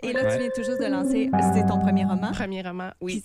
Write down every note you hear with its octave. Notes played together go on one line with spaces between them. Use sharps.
C5 A6
C#4
C4
G2 F#3 G3 D#5 F#5 G#5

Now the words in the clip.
Et là, Ouais. tu viens tout juste de lancer, c'est ton premier roman Premier roman, qui oui.